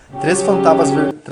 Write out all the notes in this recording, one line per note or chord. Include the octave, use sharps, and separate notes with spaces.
C#3 F#3 C#4 G4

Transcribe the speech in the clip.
três ver